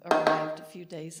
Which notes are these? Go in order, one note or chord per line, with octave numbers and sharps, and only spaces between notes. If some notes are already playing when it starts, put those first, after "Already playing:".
D#3
D#3